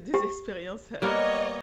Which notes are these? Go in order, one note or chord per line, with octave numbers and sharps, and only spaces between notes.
G4
G3 A#3 B3 C#5 D#5